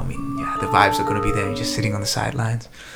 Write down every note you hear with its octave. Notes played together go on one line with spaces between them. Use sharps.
C#4 D6
E5 D#6
D4 A4 A5 E6
G#4 A#4 F5 D#6 E6
B3 D4 C#5
B4 C#5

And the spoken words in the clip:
I mean, yeah, the vibes are gonna be there. You're just sitting on the sidelines.